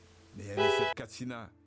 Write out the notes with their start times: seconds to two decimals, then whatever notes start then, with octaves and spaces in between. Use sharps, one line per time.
0.57 G4 G#4 B4 E5 G#5